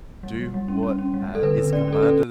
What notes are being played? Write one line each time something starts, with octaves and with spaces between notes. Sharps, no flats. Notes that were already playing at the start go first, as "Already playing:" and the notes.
G3
G3
G3
C#4
C#4
C#4
G3
G3
A4
D3 B4
D3
C#4 D5
C#4 A4
C#4 B4